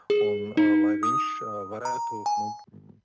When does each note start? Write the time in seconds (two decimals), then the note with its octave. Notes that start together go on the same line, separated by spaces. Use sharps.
0.10 G#4
0.57 D#4
1.03 D#6
1.85 A#5
2.26 G#5